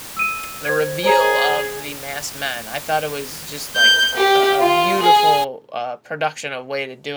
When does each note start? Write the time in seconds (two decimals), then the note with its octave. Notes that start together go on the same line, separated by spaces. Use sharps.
0.17 E6 D#7
0.65 C5 G#6
1.04 G#4 C5 C#5 A#5
3.76 G6
4.16 G4
4.59 F4
5.01 G#4